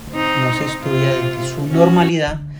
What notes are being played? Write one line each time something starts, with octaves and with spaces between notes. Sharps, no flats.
C4 D#4
C3 F4
C#4 F#4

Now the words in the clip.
no se estudia desde su normalidad,